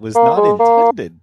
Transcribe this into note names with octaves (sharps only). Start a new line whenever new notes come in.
A#3
G#3
A#3